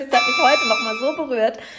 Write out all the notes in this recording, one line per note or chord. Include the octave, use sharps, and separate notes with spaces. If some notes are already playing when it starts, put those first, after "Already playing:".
D6 E6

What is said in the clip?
Das hat mich heute noch mal so berührt.